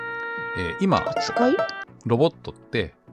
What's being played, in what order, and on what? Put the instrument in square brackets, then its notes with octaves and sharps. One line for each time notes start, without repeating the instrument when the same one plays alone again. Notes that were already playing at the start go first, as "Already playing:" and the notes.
Already playing: [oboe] A#4
[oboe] A#4 [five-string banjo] F#5
[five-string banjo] E5
[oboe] A4 [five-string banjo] F5
[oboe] G4
[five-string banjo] F5
E5
E5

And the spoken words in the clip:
えー今扱い、ロボットって、